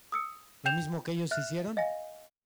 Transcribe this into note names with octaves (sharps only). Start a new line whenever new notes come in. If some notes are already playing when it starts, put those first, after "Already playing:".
D#6 E6 C#7
G5 G6 E7 F7
E5 F6 F#6
D#5 F5 G#5 A#6